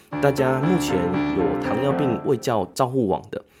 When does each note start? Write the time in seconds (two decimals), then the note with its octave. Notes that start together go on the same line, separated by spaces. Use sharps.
0.12 D2 D4
0.38 C3 A3 C4 A4
0.63 D2 D4
0.88 C3 G3 F4 A4
1.13 D2 D4
1.39 C3 G3 F4 A4
1.64 F1 C4
1.90 F2 D3 A3 C4